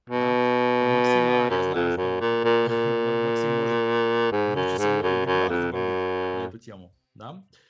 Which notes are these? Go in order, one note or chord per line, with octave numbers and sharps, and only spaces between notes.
B2
F#2
F2
F#2
A#2
A#2
A#2
G#2
F#2
G#2
F#2
F#2
F2
F#2